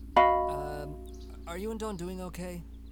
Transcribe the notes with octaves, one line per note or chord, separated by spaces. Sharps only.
F#4 D#5 F5 B5